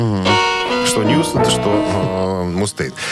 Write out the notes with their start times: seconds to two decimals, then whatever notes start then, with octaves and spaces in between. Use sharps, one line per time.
0.25 F#4 A#4
0.68 B3 F5
1.05 F3 D4 D#4 A#4
1.36 B1 A3 A4
1.73 D#4